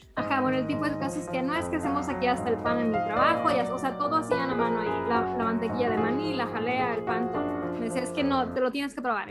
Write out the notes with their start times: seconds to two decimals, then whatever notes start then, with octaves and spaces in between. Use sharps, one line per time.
0.17 G#2 D#5
0.45 D#3
0.73 G#2
1.00 F3
1.27 F3
1.56 F2
1.83 F#3 F5
2.10 F#3
2.38 G#2
2.66 F3 D#5
2.93 F3 F5
3.17 D5
3.21 A#2 D#5
3.48 F#3 D5
3.77 F#3
4.04 A#2
4.31 F3 B4
4.51 G#4
4.59 F3 A#4
4.86 F#2 G#4
5.14 F#3 F#4
5.41 F#3
5.69 G#2
5.88 F#4
5.97 F3 G#4
6.24 F3
6.52 A#2
6.80 F3 G#4
7.07 F3 F#4
7.34 F#2 D4
7.62 F3
7.91 F3
8.17 F2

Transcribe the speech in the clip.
ajá, bueno, el tipo de caso es que no es que hacemos aquí hasta el pan en mi trabajo, ya, o sea, todo hacían a mano ahí, la, la mantequilla de maní, la jalea, el pan, todo. Me decía, es que no, te lo tienes que probar.